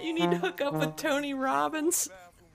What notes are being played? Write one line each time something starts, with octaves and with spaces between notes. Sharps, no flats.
F3
D#3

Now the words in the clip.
You need to hook up with Tony Robbins.